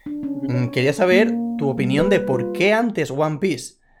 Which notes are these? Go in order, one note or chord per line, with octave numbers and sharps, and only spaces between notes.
D4
C#4
C#5
A#3
G3
B4
F4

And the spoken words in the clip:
Mm, quería saber tu opinión de por qué antes One Piece